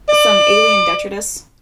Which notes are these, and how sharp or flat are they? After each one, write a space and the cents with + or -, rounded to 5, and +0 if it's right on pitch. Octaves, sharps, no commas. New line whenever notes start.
D5 +30